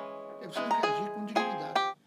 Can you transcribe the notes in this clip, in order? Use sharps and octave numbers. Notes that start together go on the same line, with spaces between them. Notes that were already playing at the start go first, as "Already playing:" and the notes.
Already playing: E3 G#3 C#4
E3 G#3
A#5
G#4 G#5
F3 C4 G#4 G#5
G4 G5